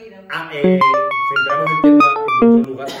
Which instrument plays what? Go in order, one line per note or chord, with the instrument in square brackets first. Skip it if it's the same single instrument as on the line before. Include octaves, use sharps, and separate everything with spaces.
[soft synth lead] F#3
C6
D5
C#6
F6
D5
C#6
D4
D#6
A4
D6
A#3